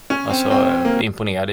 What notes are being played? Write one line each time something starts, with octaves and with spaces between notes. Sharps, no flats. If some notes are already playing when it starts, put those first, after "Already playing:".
C#4
C4
C4
A#3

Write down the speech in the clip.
Alltså eh, imponerad.